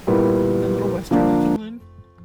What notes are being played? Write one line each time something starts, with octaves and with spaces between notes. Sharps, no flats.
A#2 G3 B3 E4
D3 F3 A#3 D4